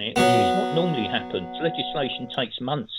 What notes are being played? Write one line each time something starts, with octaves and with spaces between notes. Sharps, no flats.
F#3 B3